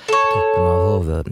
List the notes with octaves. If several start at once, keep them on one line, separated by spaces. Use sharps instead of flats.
A4 C#5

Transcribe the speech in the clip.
toppen av hodet.